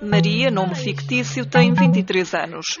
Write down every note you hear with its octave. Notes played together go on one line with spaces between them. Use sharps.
E3
D3
C#3
E3
F#3
E3
F#3
E3
F#3